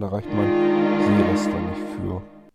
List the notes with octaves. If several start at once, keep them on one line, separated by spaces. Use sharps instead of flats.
D#3 G#3 D4 D#4 F4